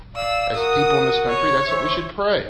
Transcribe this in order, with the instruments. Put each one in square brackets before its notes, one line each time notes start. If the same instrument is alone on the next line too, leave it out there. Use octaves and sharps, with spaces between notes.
[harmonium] D5 F5 [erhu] E6
[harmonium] F#4 A#4 F#5 [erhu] D#6
[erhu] C#5
[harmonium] E3 C5 E5